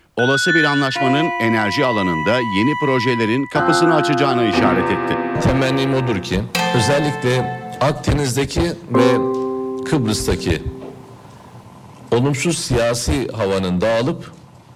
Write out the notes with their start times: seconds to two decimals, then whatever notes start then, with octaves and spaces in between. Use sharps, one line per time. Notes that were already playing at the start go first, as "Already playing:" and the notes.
0.19 F#6
0.48 A6
0.95 F4 B5
3.55 F3 C4 F#6
4.53 E2 C3
6.55 F3 A3 A4 C5 F#5 A5
8.94 C4 G4 C6